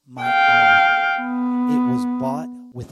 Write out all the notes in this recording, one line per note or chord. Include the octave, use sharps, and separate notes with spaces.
F5 G5
B3